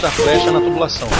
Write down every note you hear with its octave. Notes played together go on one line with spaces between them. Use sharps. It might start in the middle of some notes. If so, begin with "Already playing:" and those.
A#4
A4
F4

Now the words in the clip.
da flecha na tubulação.